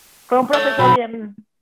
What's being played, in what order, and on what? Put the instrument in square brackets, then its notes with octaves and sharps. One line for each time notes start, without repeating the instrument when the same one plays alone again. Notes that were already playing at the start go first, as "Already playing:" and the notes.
[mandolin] A3 [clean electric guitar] C#5
[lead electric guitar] B1 [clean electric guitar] F#4 [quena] B5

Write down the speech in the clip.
fue un proceso bien,